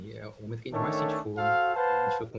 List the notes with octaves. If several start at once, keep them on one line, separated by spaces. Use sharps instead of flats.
D#3 A3 C#4 D4 A4 C#5
F#4 A4 C5 F5
B4 C5 F5 F#5 A5